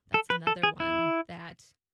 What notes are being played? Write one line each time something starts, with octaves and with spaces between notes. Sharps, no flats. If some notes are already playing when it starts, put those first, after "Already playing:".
A4
B4
A4
G#4
E4